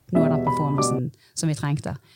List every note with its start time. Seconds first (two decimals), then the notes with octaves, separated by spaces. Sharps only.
0.15 E2 B2 G3 E5
0.47 B5
0.78 B2 G3 D6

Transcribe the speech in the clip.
nå den performancen som vi trengte,